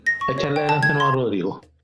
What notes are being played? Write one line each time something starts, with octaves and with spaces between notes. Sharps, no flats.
A#6
C#6
C#5
G5
A5
G#6
C6